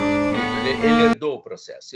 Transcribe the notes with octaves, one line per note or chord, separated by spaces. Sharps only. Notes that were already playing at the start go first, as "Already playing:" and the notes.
Already playing: G#2 D4
A2 B3
A#3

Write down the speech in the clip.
Vitor. Ele, herdou o processo.